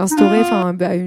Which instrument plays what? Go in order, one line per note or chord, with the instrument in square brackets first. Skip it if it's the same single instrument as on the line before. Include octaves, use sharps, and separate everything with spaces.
[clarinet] D#4
[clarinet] D4 [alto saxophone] F4
[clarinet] B3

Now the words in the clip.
instaurer, enfin, bah,